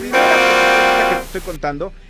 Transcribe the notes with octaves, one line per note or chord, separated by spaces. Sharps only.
G3 A#3 C4 F4 F#4